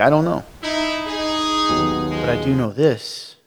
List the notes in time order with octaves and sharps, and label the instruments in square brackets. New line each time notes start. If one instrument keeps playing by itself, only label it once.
[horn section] D#4 E4
D#4 G#4
[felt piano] D#2 F#3 B3
[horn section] F3 G#3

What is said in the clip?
I don't know. But I do know this.